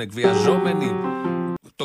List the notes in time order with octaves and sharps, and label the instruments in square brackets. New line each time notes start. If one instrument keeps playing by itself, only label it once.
[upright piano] F#3 [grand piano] G4
[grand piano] G#4
[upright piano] F#3 [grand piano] G4
[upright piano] F#3
F#3
C4
F3